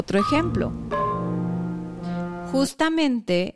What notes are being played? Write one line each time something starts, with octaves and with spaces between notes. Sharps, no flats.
A1 D2 A#2 D6 D#6
B2 D#3 F3 G#4 D5 C6
F3